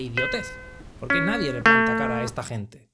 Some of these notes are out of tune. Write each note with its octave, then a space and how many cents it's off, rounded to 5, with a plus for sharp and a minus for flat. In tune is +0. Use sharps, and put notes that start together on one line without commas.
C5 -45
C#4 +20
A3 +35